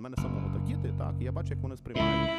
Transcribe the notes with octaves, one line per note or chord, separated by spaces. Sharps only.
F#1
C#2 A2 E4